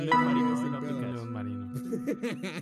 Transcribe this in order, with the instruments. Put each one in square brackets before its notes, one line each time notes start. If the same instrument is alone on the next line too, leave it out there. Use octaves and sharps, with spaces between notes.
[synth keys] B3 E6 [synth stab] B5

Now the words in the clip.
león marino, hoy no aplicas. león marino.